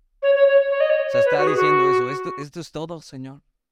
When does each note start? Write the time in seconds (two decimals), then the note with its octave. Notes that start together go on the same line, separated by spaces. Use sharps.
0.22 C#5
0.35 C#5
0.48 C#5
0.70 C#5
0.80 D#5
0.89 C#5
1.12 C#5
1.25 B4
1.37 F#4
1.47 G#4
1.56 F#4